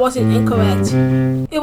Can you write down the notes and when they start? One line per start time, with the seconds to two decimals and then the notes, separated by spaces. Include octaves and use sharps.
0.17 A2
0.54 G2
0.90 C3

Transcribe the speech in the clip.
wasn't incorrect. It